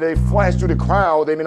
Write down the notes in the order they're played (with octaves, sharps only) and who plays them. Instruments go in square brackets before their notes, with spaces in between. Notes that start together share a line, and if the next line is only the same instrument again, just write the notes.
[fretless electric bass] B1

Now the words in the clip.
they flashed through the crowd, amen,